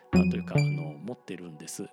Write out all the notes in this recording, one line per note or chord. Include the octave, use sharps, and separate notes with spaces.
F2 F#3 D#7
D3 D7